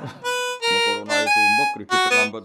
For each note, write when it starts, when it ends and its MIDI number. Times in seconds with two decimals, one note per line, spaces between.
0.24 0.53 71
0.62 0.95 70
1.09 1.22 62
1.27 1.70 80
1.91 2.07 66
2.10 2.23 59